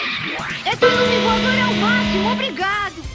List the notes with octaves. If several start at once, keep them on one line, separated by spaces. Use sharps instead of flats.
G#3 E4 B4 E6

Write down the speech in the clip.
Essa nuvem voadora é o máximo, obrigado.